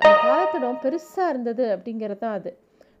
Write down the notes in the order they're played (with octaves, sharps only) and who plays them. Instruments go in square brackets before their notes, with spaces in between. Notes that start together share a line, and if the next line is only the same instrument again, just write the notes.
[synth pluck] D#5 A#5